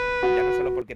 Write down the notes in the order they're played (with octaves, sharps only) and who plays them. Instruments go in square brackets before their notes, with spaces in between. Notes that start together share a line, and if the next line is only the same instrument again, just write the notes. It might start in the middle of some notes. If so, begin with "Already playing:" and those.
Already playing: [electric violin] B4
[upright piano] F#4